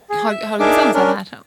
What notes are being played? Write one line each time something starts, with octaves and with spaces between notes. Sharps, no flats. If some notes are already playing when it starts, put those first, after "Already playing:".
G#4
E5
D4 D#4 G#4 A#4 E5 D6
C#4 D4 A#4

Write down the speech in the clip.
har, har sånn sett det her?